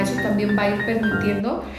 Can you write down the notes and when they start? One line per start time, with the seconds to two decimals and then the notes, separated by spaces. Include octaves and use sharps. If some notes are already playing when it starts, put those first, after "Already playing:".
Already playing: E2 C3 G3 A6
0.18 A#6
0.49 A6
0.80 A#6
1.03 G6
1.11 G2 D3 G3 F6